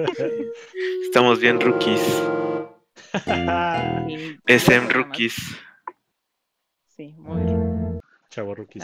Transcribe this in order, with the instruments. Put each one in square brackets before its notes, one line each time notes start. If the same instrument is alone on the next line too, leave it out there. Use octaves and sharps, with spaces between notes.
[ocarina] A#4
F#4
[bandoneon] A2 D#3 F3
[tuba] F2 [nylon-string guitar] D5 F5
[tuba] E1 [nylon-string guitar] B3 F5
[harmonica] G#3 C4 E4 [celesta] G#6
[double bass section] G1 F2 E3 F3 A3 A#3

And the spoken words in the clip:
Estamos bien rookies. Sí, SM rookies. Sí, muy rudo, Chavo rookies.